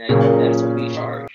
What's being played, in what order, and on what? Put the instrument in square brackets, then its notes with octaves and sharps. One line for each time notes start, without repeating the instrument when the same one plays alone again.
[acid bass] A#2 [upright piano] C#3 F#3 A#3 C#4 G#4